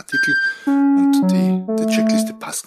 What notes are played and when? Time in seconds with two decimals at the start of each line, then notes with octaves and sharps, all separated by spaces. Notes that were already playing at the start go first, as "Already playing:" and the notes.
0.12 G6
0.67 C#4
1.23 F#3
1.68 A3